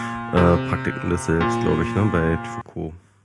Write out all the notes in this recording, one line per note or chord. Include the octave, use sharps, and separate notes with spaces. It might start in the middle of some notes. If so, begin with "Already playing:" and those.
Already playing: A#2
C3
A#2